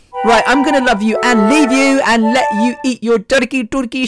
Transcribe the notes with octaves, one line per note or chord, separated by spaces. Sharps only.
B4 G5 A#5 B5
F#4 A4 E5
D5 A5